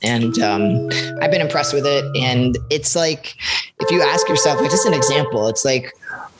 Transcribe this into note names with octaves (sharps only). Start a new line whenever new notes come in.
E4
G#4
E5
C3
F#6
D5
E6
D#6
C#3
A#2
A4 C5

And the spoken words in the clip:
And um, I've been impressed with it. And it's like, if you ask yourself, like just an example, it's like,